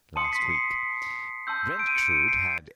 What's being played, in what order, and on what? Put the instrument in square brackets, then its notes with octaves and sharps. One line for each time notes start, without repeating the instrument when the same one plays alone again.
[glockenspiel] A5 C6 D#6 C#7
C7
B6
C7
C#7
A5 C6 E6 G6
D7
D#7
C#7
D7
C#7
C7